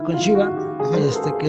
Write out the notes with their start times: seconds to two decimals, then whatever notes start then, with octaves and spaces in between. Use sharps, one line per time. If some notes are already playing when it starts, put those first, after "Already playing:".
Already playing: D#3 E4
0.14 F4
0.21 D#3
0.35 F#4
0.50 D#3
0.57 G4
0.80 G#3 G#4
0.94 C5
1.01 B4
1.08 G#3 A#4
1.15 A4
1.24 G#4